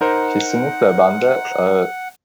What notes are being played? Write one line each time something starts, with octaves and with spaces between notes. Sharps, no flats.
D#4 A#4 C5 F#5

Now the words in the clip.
Kesinlikle. Ben de e,